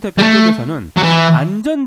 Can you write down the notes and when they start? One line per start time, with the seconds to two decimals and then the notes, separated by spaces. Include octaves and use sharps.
0.18 G3
0.22 A3
0.97 F#3
1.03 E3